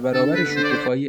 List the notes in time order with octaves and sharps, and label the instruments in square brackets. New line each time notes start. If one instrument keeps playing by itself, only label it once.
[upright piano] D3 [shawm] A4
[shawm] B4
[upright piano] D3
[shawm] C5
D5
C5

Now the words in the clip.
برابر شکوفایی